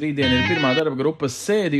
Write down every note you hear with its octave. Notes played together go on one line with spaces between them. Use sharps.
D#4
G#4
F#4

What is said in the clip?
Rītdien ir pirmā darba grupas sēde.